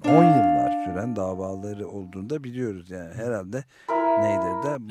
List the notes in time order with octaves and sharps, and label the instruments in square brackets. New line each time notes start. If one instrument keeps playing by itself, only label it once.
[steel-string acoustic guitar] D4 F5
[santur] E4 A#4 B5